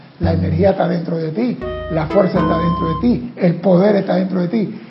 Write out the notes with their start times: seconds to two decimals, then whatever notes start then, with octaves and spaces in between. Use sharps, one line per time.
0.23 F#2
1.62 A1 E2 F#4 D#5
2.10 E4 G#4 A4 E5
2.35 C2 G2 E3 F#3 A3 D#4 B4 C6